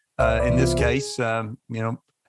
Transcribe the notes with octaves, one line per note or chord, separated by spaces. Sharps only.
C2 C5 E5
B4 D5
C3 E3 B3
F4
D2 G#4